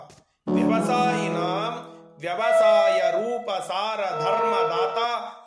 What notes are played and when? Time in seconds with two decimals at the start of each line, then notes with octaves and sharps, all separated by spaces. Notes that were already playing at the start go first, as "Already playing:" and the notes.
0.47 D2 F#3
0.78 E3 G#3
2.39 E5
4.10 A#4 E5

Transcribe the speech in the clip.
ವ್ಯವಸಾಯಿನಾಂ ವ್ಯವಸಾಯ ರೂಪ ಸಾರ ಧರ್ಮ ದಾತ